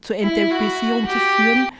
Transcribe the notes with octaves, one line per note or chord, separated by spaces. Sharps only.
E4
F#4
G4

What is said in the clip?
zur Enttabuisierung zu führen.